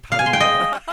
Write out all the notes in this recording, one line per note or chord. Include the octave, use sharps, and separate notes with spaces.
F5
G#5
C6
G5
D#5